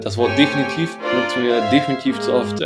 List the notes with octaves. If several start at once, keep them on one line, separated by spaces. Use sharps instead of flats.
A3 C4 G4 C#5 G5 G#5
D4 F4 A#4 C5 D5
C5 E5 F5 G#6
G#2 G#3 A#3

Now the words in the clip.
das Wort definitiv benutzen wir definitiv zu oft.